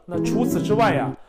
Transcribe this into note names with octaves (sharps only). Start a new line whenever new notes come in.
E3 G#3
A#3
G3 C4
C#4
E3 E4
C#3
C3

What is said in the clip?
那除此之外啊。